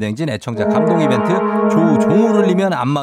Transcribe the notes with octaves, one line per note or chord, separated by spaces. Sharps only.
G#3 A3 A#4